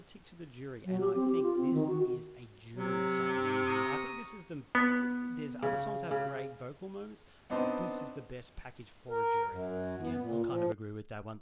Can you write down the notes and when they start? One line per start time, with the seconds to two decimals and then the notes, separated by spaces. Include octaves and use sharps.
0.86 F#3
1.01 G4
1.15 C4
1.28 G4
1.43 F4
1.57 C4
1.74 D#3
1.88 F#4
2.76 C3 F#3
3.66 A#5 C#6 D#6
4.75 B3
5.62 C#3
6.11 C#3
7.50 B3 C4 D4 D#4 B4 C5
9.10 A#4
9.49 F#2
10.01 B3
10.20 A#2
10.49 F3